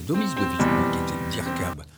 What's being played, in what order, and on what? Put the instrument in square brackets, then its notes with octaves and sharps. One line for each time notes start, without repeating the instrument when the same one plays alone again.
[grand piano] C4
C4
[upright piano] E2 B2 G3
[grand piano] C4